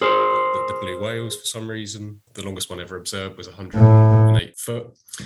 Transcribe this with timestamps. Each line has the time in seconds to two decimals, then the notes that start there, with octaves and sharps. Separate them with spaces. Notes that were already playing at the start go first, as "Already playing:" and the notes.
0.01 G#4 A#4 C5
3.76 A2